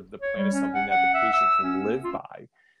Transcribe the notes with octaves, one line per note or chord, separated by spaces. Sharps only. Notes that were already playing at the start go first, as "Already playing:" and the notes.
C#5
G3
C#4
F#5
F#5
E5
E6
C#4
A#3
F4